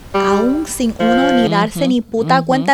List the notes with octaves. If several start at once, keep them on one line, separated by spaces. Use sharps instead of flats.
G3
F3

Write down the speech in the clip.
aún sin uno ni darse ni puta cuenta.